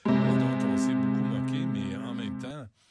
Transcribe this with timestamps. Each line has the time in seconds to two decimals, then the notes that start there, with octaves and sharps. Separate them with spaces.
0.05 C3 G#3